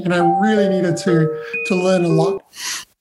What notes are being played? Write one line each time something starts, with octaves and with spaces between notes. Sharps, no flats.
G5
D5
A#4
D#7
G4